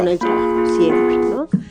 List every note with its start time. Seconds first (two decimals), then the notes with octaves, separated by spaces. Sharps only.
0.21 A#3 F4 G#4 B5
0.55 A#3 F4 G#4
0.90 B3 F4 G#4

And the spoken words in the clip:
trabajo. siempre, ¿no?